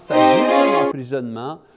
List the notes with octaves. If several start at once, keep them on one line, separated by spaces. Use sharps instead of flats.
C4 D#4 G4 C5 D#5
C#4 F4 G#4